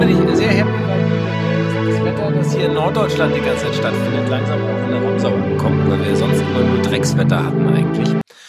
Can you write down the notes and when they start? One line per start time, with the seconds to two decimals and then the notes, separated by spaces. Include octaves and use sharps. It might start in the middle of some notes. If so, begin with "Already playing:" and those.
Already playing: E2 D3 F#3 B3 E4 F#4 G4 A4
0.30 A2 E3 A3 B4
0.71 B4
1.12 C#5
1.53 A4
1.93 E2 D3 A3 A4
2.35 B4
2.75 B4
3.16 C#5
3.58 A2 G3 B3
3.98 C#5
4.38 B4
4.80 G4
5.21 F#2 D3 A3
6.02 B4
6.83 C#3 E3 A3
7.25 G4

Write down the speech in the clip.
bin ich sehr happy, weil die äh, das, das Wetter, das hier in Norddeutschland die ganze Zeit stattfindet, langsam auch in der Ramsau ankommt, weil wir sonst immer nur Dreckswetter hatten eigentlich.